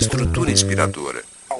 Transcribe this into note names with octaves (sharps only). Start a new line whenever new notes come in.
A2
C3
E2
B2
G2